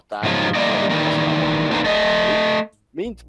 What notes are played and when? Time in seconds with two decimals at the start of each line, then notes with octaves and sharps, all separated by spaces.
0.23 G#2 C#3 F3 F#3
0.55 G3 A#3 E4 D5 D#5
0.90 D#3 E3 G3 A#3
1.71 A3 A#3 C4 D4 D#4 B4
1.84 A3 D#5